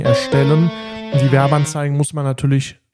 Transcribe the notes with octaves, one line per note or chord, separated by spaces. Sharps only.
C4 C#5
A3 A#4
F#3 C#5
F3
D#3 C#5